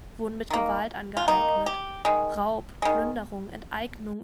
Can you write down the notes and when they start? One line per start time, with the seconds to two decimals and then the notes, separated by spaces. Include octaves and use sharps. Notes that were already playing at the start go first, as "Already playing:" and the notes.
0.50 D#3 A#3
1.17 F4
1.28 D#3 A#3 D#4
1.66 G4
2.05 D#3 G#3
2.82 D#3 G#3